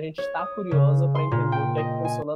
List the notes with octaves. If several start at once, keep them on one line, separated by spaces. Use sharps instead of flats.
C#5
D#6
C#3
C6
A#2
G5
D#5
G#5